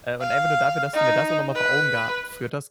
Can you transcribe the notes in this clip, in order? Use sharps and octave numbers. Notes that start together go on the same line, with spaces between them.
F5
D#4
B4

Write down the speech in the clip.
Äh, und einfach nur dafür, dass du mir das auch nochmal vor Augen geführt hast,